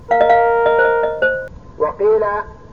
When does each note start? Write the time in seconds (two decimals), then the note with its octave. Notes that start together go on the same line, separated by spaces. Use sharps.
0.11 A#4 F5
0.21 D#5
0.30 F5
0.66 D#5
0.79 C5
0.85 D#5
1.03 D#5
1.22 C5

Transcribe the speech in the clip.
وقيل